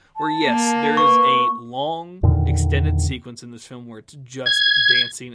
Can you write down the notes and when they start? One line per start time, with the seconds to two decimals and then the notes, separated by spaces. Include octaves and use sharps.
0.16 A5
0.45 A#3
0.97 B4 C#6
2.23 E2 A#2 D3 D#3
4.46 G#6